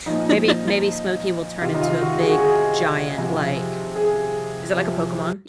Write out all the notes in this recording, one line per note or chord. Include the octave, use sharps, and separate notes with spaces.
A#2 F3 D#4
C3 D#3 F4
D#4
F4
F#4
G#4
F#4
G#4
C3 F3
G#4
C3 F3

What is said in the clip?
Maybe maybe Smokey will turn into a big giant like Is it like a Pokemon?